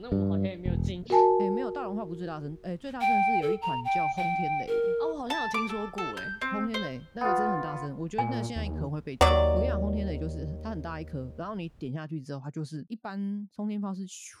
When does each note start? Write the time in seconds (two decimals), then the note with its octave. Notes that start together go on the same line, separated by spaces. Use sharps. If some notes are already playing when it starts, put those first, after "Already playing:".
0.12 G2
0.65 E1
1.10 F#4 A#4 G#5 A5
3.01 G5
3.42 A4
3.62 A#5
3.85 G5
4.17 G5
4.67 A#4
5.30 A5
5.54 D6
5.69 A4
5.98 A4
6.17 G6
6.41 C4
6.74 C5
7.21 B3 F4
8.18 A#2 G#5
8.56 D#2
9.21 D#2 F#3 D5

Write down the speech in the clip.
那我们好像也没有进。哎、欸，没有大龙炮不是最大声，哎、欸，最大声是有一款叫轰天雷的。哦，我好像有听说过，哎，轰天雷那个真的很大声，我觉得那个现在可能会被抓。我跟你讲，轰天雷就是它很大一颗，然后你点下去之后，它就是一般冲天炮是咻